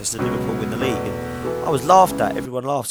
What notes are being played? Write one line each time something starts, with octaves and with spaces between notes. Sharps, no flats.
C#2 B2 F#3
E2 B2 A3
E3 B3 F#4 A4
C#2 C#3 E3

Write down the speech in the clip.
I said Liverpool win the league, and I was laughed at. Everyone laughed.